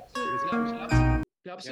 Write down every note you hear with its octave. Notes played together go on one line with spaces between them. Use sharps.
C#5
A#3
A#1 B2 D#4 G5 D7 D#7